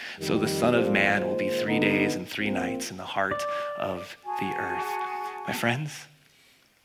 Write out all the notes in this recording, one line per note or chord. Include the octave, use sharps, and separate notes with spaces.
F2 D#3 G3
A2 F3 G3 A#3 C4 G4
A#2 D#3 G#3 A#3 C5
D3 B3 D#4
A#1 A#2 A#3 C4
D5
F#4 G#4 G#5 A5